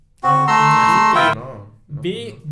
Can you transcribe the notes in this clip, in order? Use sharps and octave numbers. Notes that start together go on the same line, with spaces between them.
C4 F#4
A3 A#5 C6 E6
E4 F4 E5 G5